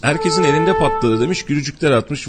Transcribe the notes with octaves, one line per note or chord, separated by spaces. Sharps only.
A4